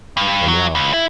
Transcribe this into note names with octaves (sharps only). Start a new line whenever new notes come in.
G2
F#3
C#2
E4